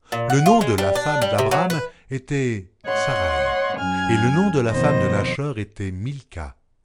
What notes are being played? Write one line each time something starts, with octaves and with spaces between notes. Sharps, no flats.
A#2
F#5
F4
G#3
G3
D4
G3
C3
F#3
B4
C#5 D#5 F#5 C6
F#2 G#5 F6 G#6
F2 B2 D#3 C5 D#5 A#6